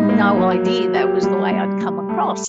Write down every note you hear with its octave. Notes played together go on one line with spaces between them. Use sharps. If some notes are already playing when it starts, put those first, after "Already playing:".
Already playing: A2 G3 D#4
A#3
F#3
F#3
G4
G3
G3
G3
A3